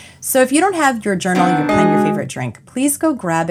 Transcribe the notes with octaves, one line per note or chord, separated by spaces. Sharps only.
D#3 B3 C4 D4 F#5
G#3 F#4 G#4 D#5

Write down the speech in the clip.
So if you don't have your journal, your pen, your favorite drink, please go grab